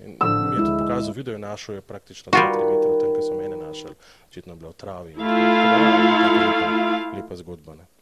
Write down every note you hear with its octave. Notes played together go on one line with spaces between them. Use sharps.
A1 D3 F3 E6
D2 G#3 E4
D#3 G3 F4 F#4 B4 B5
A3 E4 F4 F5